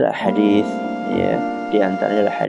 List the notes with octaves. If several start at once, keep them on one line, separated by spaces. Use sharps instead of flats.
A3
G3 A#3 F5
E4
D4
A3 C4
A#3 D4
D4 F4
A#3 D4